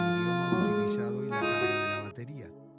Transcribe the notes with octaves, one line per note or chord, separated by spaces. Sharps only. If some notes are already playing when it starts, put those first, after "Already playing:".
Already playing: F3 F4
F#3
G#3
C#4
D#4 F4
F#4